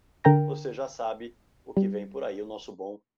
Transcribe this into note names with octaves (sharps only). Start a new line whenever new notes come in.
D3 A#4 G5 A#5 A#6
G3